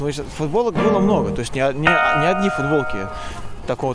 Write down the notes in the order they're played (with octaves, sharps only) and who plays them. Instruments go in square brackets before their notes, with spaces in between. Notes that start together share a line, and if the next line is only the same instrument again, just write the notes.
[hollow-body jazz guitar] D#2 G3 A#3 D5
[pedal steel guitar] D#5 F5 F#5 A#5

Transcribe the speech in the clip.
ну, футболок было много, то есть не, не, не одни футболки такого,